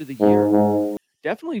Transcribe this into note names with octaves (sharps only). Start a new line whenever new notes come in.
G#2
G#2